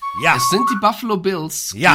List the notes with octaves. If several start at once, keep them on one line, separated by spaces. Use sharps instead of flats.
C#6
C6
C#6
C#6
F#6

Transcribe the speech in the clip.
Ja. Es sind die Buffalo Bills Ja.